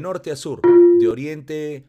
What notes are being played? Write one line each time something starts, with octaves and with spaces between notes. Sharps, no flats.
F4